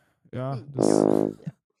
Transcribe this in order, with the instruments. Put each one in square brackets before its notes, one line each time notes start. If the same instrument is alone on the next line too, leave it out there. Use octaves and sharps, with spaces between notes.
[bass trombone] G#1